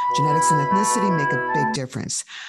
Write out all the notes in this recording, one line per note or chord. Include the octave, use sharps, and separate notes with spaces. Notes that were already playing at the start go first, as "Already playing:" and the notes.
Already playing: B5
B2
E4
B2
A3
B2
E4
B2
A3 A5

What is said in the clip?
Genetics and ethnicity make a big difference.